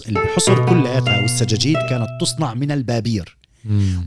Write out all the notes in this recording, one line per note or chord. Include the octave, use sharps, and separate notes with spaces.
A4
B2
B3
F5
E5